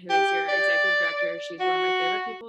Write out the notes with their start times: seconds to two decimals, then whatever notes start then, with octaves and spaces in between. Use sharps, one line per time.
0.09 G4
0.48 D5
1.60 F#4